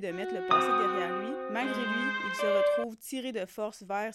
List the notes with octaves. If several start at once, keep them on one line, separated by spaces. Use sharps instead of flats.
F#4
C4 D#6
G#3 C5
D5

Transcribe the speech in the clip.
de mettre le passé derrière lui, malgré lui, il se retrouve tiré de force vers